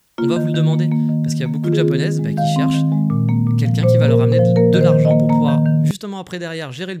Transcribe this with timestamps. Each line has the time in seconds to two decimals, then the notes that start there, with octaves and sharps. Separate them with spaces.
0.18 A#3 F4
0.36 D#3
0.54 D#3
0.73 A#3
0.91 A#3
1.09 D#3
1.28 D#3
1.46 A#3
1.64 D#3 F4
1.73 G#4
1.80 C4 F4
2.01 D#3
2.19 G#3
2.37 D#3 F5
2.56 C4
2.74 D#3
2.92 G#3
3.10 A#2
3.29 A#3
3.47 A#2
3.65 F3
3.83 A#2 C5
4.01 A#3
4.08 A#4
4.20 A#2
4.32 C5
4.39 F3
4.56 A#3 A#4
4.74 D#3
4.81 C5
4.92 D#3
5.05 D#5
5.11 A#3
5.29 A#3 A#5
5.48 D#3
5.66 D#3